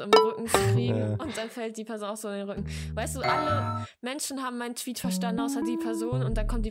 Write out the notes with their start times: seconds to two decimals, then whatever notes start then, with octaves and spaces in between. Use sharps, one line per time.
0.13 A4 B5
0.54 G3
2.57 D#2
3.23 E2 B2 D#5 F5 F#5 E6
3.49 G#2 A#3
5.04 F#3
5.38 C#4
5.62 E4
6.12 C3
6.31 D1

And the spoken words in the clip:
um Rücken zu kriegen Ja. und dann fällt die Person auch so in den Rücken. Weißt du, alle Menschen haben meinen Tweet verstanden, außer die Person und dann kommt die